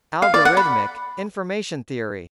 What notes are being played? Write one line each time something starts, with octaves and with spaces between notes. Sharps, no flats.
F5
D5
F#5
B5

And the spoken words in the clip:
Algorithmic. Information theory.